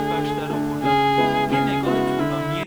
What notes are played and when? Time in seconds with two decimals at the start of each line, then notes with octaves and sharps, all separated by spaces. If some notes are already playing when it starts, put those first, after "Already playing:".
Already playing: D3 A3 D4 G#4
0.16 D3
0.50 A3 D4
0.83 C#3 G#4
1.17 G#3 B3 E4
1.51 C#3 G#4
1.85 G#3 B3 E4 F#4
2.20 D3 E4